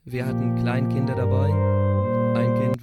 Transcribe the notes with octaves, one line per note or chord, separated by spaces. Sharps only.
A#2 F3 G4
G2 G3 A#4
C5
A#2 G3 C5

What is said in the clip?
Wir hatten Kleinkinder dabei. Ein Kind